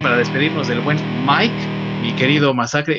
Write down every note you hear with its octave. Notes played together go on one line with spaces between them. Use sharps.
D#3 G3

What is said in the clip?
para despedirnos del buen Mike, mi querido Masacre